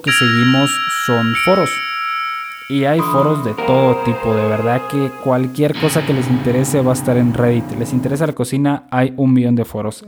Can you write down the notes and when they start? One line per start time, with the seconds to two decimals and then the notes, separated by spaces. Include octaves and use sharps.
0.07 E6 F6 G#6 A#6 D7 F7
1.34 E6 C#7 D7
2.98 D3 E3 E4 F4 B5 C6 D#6
3.18 F#4
3.58 G3 A#3 B3 G#4 A#4 C5
5.75 E2 C#3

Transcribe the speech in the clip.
que seguimos son foros. Y hay foros de todo tipo, de verdad que cualquier cosa que les interese va a estar en Reddit. Les interesa la cocina, hay un millón de foros.